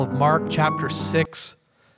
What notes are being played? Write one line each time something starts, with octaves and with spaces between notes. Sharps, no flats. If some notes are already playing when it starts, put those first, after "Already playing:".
Already playing: G2 C3
B3
G#3
E3
D#3 C#6
G2
G2